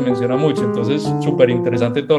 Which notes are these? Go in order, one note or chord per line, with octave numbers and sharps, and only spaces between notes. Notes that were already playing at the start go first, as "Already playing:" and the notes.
Already playing: B3
G4
G4
G#3
D#4
D3
F3
F3
B3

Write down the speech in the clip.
menciona mucho. Entonces, súper interesante todo